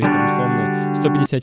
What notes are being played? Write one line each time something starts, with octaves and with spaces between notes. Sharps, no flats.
D3 G3 D4 F#4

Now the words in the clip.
есть там условно 150